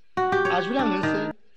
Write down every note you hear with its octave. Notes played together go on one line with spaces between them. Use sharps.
F#4
G4
C#5
D4
D#3